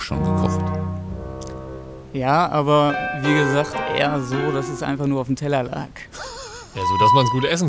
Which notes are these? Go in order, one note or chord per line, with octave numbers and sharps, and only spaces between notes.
F#2 D#3
C2
C5 D5 F#5
D4 G4 A4 B4 C5
G#3 A#3 C5 D5 G5
C#4
C4 F4 F#4
B5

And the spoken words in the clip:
schon gekocht? Ja, aber wie gesagt, eher so, dass es einfach nur auf dem Teller lag. Ja, so dass man es gut essen